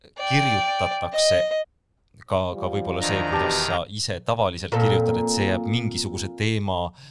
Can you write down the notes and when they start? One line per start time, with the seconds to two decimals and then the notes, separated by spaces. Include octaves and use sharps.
0.18 D5 G5
1.13 D#5
2.52 F3 G3
3.01 E2 D#3 D4 A#5
3.32 B2 G4 A5
4.72 A#2 C4 A4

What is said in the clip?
kirjutatakse, ka, ka võib-olla see, kuidas sa ise tavaliselt kirjutad, et see jääb mingisuguse teema